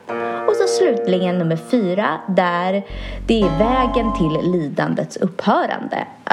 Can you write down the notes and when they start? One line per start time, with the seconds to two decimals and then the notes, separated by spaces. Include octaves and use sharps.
0.09 A#2 A#3
2.90 F#1
3.42 C#4 D4 E5 C6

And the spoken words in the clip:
Och så slutligen nummer fyra där det är vägen till lidandets upphörande.